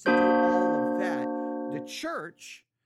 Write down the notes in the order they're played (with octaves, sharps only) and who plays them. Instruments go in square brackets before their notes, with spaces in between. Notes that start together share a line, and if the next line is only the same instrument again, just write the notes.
[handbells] A#3 D4 F#4 C5 G6